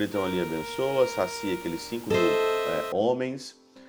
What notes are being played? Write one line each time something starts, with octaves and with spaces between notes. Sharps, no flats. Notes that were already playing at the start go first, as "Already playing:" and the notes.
A#4
A4 C5 D#5 E5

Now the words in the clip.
então ali abençoa, sacia aqueles cinco mil é, homens.